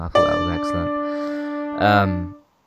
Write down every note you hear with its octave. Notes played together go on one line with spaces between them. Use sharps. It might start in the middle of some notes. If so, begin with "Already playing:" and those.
D4 D5